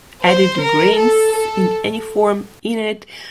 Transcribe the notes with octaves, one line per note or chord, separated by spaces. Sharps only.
C5
A#4
A4
A4